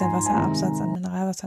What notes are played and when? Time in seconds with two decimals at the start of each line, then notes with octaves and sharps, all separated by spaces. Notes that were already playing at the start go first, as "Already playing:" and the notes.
Already playing: G#2 F3 G#3 G#5 A#5 C6
0.26 G#5
0.33 C3 D#3 G#3 A#5